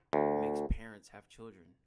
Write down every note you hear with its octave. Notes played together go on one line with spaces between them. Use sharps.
D2